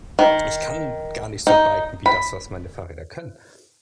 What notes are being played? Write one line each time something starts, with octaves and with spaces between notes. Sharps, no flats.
D#3
D#4
B5